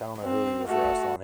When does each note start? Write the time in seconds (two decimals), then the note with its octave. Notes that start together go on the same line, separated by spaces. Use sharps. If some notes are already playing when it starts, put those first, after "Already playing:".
0.23 C4
0.68 A3 F#4